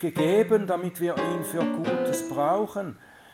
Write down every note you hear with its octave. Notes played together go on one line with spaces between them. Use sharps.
F3 A#5
G3 C#4 D#4 F4 G#4
A#3 D4 C#5
F3 G#3 B3 C4 F4
E4